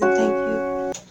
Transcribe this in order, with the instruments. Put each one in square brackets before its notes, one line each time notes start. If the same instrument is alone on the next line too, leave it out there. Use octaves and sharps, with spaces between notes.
[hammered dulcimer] C#4 F#4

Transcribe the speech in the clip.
and thank you.